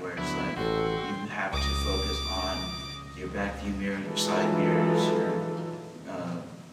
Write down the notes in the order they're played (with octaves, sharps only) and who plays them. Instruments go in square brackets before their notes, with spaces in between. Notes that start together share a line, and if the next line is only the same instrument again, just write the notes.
[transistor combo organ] D2 F#3 B3 [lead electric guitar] E4
[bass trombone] A1 [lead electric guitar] F#4 [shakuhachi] A4 [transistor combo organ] G5 C6
[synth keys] C#2 D#6 A#6 [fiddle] D6
[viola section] E3 F#3 G#3 D#4 F4 A4